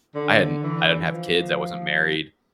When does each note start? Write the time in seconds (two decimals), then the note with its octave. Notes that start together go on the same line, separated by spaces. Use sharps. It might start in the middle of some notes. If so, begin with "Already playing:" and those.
0.14 D3
0.63 E3
1.12 F3